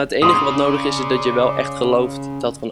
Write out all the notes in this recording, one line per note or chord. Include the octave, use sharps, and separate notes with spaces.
C#3 D5 C6 D#6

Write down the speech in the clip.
het enige wat nodig is, is dat je wel echt gelooft dat er een